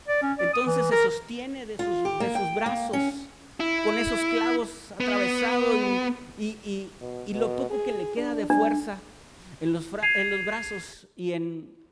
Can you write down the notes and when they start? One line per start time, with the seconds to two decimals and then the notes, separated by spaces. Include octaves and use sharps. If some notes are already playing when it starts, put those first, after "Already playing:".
0.08 D5
0.22 C#4
0.39 D5
0.54 D#6
0.67 E3
0.92 A#4
1.79 F4
2.05 G4
2.20 A#3
2.35 G5
2.66 A#3
2.93 C#4
3.60 E4
5.00 B3
7.01 B2
7.32 B2
7.70 G#4
8.17 D4
8.50 G3 D4
10.02 G#6 C7 D#7 F7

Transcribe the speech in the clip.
Entonces se sostiene de sus, de sus brazos con esos clavos atravesados y, y, lo poco que le queda de fuerza en los, en los brazos y en